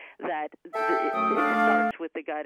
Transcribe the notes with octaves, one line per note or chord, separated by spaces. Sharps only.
A4 E5 G5
F#2 A3 G5 D#6
A3 D4 F5